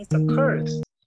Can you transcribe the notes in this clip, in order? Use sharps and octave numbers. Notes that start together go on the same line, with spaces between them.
D#3
A#3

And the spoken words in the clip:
It's a curse."